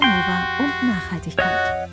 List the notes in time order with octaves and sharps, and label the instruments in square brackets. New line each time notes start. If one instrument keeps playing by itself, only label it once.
[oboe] F#4 [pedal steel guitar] G5 C6
[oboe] F#4 [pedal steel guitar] C#5 D#5 F#5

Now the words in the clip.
Nova und Nachhaltigkeit.